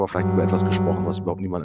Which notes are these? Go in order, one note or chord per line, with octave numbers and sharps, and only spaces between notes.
G2 F#3